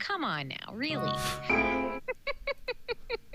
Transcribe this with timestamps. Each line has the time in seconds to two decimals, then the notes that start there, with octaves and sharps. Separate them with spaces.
0.90 C#2 F#4 D#5
1.50 A3 C4 E4 F4 G#4 D7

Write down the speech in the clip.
Come on now, really?